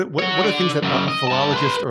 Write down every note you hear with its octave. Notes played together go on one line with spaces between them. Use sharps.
F#4 C#5
D3 D5
F#2 C#3
D#5
G2 A5
B4 C6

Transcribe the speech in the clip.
are, what what are things that a, a philologist or